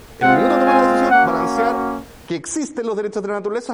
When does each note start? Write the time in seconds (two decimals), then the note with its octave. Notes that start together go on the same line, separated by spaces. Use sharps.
0.22 G#3 C4 F4 F#5
0.66 G#5
1.11 A#3 C#4 F#4 F#5
1.56 F5